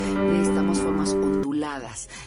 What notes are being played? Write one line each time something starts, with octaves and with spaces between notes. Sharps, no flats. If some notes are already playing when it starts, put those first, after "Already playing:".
Already playing: G2
G3
G2
G2
G3